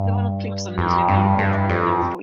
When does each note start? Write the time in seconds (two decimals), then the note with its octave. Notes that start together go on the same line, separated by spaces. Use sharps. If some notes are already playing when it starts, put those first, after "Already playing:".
Already playing: G2
0.78 F2
1.08 G2
1.38 G2
1.69 F2